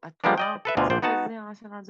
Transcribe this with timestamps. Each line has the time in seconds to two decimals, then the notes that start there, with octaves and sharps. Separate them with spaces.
0.24 F3 G3 G#3 A#3 B3 D4
0.38 D5 D#5 G5
0.65 A4 B4 E5
0.77 D2 B2 D3 F4
0.90 A#1 C5 D5
1.02 B3 D#4 F#4 F#5 A5